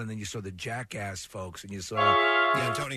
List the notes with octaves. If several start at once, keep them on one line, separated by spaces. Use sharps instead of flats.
F4 G#4 C#5 E5 F5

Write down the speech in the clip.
and then you saw the Jackass folks, and you saw, you Yeah, know, Tony